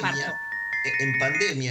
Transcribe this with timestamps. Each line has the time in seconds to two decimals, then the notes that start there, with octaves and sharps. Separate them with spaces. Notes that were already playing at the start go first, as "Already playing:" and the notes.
Already playing: A#5 C#6 F#6
0.12 A6
0.52 A#6
0.73 A6 C7
0.87 D#7
0.94 A#6 C#7
1.14 A#6 C#7
1.34 D#6 F#6 C7 D#7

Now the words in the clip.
parto. E, en pandemia